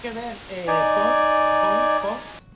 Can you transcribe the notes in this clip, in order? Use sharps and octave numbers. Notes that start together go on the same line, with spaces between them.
D#4 D5 G#5